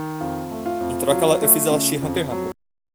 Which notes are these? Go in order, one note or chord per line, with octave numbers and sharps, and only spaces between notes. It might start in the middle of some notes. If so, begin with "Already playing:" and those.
Already playing: D#3
F2 F4
A3
F4
F2
F#3 F4
A3
C#3
F2
F#3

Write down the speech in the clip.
Em troca, ela- eu fiz ela assistir Hunter x Hunter.